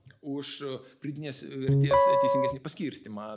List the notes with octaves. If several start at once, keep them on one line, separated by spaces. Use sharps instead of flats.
C#3
C#5 B5